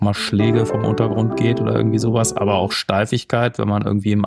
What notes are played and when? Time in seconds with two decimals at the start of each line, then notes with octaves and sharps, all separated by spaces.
0.16 A3
0.39 D3 E4 G4
0.53 F#4 A4
0.61 G3
0.69 A4 C5
0.84 D3 F#4 A4
0.99 E4 G4
1.08 G3
1.15 F#4
1.30 C3 E4 G4
1.53 F#3 A3
1.75 C3
1.99 F#3 A3
2.21 B2 F#4 A4
2.36 G4 B4
2.45 A3
2.53 F#4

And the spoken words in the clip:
mal Schläge vom Untergrund geht oder irgendwie sowas, aber auch Steifigkeit, wenn man irgendwie im